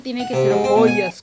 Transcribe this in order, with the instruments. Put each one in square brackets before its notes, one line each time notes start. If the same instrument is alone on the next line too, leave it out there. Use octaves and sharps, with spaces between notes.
[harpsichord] F#5
C3
G#2
C4
B2
G#5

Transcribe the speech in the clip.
tiene que ser joyas,